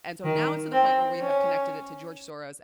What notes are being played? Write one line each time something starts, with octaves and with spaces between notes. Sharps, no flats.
D#3
C4
C#4